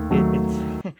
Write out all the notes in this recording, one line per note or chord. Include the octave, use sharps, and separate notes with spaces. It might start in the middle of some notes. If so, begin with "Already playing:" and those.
Already playing: D#2 D#3 A3
D#2 D#3 F#3 A3